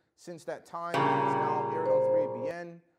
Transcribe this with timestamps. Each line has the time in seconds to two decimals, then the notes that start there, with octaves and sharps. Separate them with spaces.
0.94 A#2 C#3 G3
1.86 C5